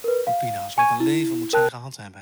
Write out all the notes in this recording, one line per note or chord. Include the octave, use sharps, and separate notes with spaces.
A#4 B4
F5
G#5 C#6 G#6 D#7
E4
A#4 G5 A5 F#6